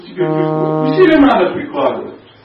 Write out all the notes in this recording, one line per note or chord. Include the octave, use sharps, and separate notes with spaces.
D#3